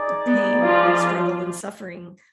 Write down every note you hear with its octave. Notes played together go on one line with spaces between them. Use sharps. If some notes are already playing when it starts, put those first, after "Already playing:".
Already playing: D#4 G#4 D5
B3
F3 F4